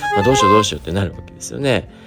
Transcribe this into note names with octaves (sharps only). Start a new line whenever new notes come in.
G#5
G#4
A5
G#4
C5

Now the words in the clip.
まあどうしようどうしようってなるわけですよね。